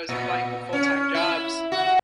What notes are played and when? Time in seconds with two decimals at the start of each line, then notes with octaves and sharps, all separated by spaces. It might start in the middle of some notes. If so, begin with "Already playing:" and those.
0.09 A#2
0.73 C#4
1.15 E4
1.72 F#4